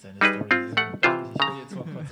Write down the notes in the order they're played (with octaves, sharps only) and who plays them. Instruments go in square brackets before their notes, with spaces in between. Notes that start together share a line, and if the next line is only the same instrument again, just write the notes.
[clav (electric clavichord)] G3 D#4 G#4 B4
C4 F4
A3 F#5
C3 E3 F4 C5
C#3 A#5